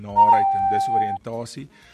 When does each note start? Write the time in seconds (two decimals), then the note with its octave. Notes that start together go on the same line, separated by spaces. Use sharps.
0.16 A#5
0.27 A#5
0.33 G5